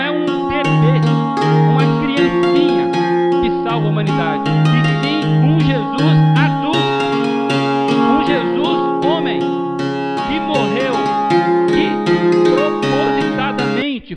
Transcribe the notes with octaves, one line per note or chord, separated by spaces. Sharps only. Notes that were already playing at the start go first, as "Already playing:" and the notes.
Already playing: F3 C#4 D#5
C#4
D#3 C#5
A#3 C#4
D#3 G#4 A#4
A#3 C#4
F3 C#5
F5
C#4
G#5
F3 G#5
C#4
D#3
G#3 C#4
D#3 F5
D#5
G#3 C#4 F5
F5
D#3
C#4
D#3 G#5
C#4
C#3 A#5
F5
A#3 C#4
G#5
C#3 F5
A#3 C#4
F3
C#4
F3
C#4
C#3
G#3 C#4
C#3 C#5
G#4
G#3 C#4
G#4
F3 F4
G#3 D#4
F3 F4
G#4
G#3 D#4
C#5
C#3 D#5
G#3 D#4
C#3 F5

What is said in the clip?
é um bebê, uma criancinha que salva a humanidade, e sim um Jesus adulto, um Jesus homem, que morreu, que propositadamente